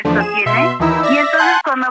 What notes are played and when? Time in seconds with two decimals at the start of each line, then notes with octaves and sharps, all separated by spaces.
0.05 E2 D3 F3 A3 D4
0.20 G#4 E7
0.46 B2 E5 C6
0.79 D#2 D#3 E3 D#4 E4 E6
1.03 D5 E5 A#6
1.38 F#5 G#5 A5 C6 F#6 G6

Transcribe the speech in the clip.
esto tiene. Y entonces cuando